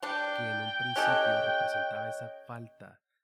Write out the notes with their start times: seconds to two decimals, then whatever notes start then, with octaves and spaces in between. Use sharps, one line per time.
0.02 G3 D4 G5
0.96 C#4 G4 A4 C#5 D#5 F#6